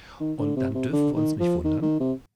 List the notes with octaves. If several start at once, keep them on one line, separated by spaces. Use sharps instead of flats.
D#3
D3
C3
C3
D3
D#3
F3
D#3
D#3
C3